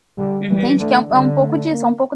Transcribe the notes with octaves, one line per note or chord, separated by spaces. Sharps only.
D3 G3
E3 G3
D3 A3
D3 G3
A3
A#3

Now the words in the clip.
Uhum. uhum. Entende? Que é um, é um, pouco disso, é um pouco